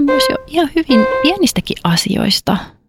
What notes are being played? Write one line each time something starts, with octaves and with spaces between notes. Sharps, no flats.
C5
C5